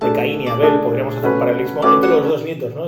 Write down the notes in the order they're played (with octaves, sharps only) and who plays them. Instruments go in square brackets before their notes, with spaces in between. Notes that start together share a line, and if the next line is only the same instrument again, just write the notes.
[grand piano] A3 D4 G#4 [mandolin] A5
[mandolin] D5
[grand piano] A3 D4 G#4
A3 C#4 F#4 B4
[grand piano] A3 C#4 F#4 B4 [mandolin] D5
[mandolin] F#5